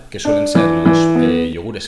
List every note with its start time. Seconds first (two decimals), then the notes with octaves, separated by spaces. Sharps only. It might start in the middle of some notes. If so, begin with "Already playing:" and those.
0.25 D4
0.55 E3
0.86 E3
1.15 B3